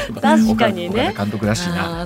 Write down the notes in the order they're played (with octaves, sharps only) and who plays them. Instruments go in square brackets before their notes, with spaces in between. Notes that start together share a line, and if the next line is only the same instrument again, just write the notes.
[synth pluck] A3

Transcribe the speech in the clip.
確かにね。監督らしいな。